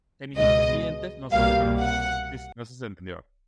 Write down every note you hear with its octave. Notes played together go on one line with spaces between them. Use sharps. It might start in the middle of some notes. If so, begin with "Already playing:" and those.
C#2 B2 G#3 D#5
C2 B2 G3 A#3 F5
F#5